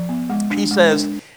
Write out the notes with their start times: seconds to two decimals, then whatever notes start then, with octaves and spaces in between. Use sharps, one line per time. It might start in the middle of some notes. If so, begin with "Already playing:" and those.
Already playing: F3
0.09 B3
0.30 G#3
0.50 D4
0.71 G#3
0.91 D4